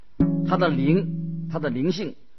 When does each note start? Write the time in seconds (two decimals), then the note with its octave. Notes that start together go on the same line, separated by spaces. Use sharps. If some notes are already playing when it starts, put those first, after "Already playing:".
0.20 E3 F#3 C#4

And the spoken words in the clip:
他的灵，他的灵性